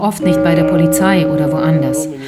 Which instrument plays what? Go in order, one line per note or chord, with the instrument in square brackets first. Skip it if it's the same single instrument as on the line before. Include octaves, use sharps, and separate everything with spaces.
[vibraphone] D#4 C#5